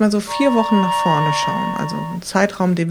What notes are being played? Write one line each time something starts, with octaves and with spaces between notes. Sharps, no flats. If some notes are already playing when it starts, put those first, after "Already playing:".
D5 A#5 C#6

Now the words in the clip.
mal so vier Wochen nach vorne schauen, also einen Zeitraum, den